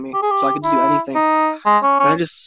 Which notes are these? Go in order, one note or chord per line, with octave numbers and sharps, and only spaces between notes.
G4
G#4
G4
E4
D#4
G#3
C#4
C#4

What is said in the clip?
me so i could do anything and i just